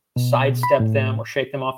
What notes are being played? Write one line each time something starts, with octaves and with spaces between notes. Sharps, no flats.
B2
B5
A2